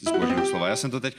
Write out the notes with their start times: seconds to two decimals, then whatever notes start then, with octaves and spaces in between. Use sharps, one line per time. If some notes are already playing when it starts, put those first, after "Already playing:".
0.06 E4
0.14 F#4
0.22 B3
0.30 C4
0.37 G4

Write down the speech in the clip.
z Božího slova. Já jsem to teď